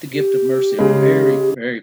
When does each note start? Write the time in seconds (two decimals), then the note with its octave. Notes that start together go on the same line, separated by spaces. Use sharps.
0.14 G4
0.79 C#3 G#3